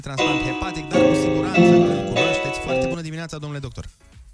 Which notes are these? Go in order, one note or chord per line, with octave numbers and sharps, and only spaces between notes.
D#4 E4 F#4 B4 D#5 C6
D#2 G#2 C3 C#5
A1 F2 F3 A3 E5
G2
E4 F#4 A4 B4 C#5 D#5
C3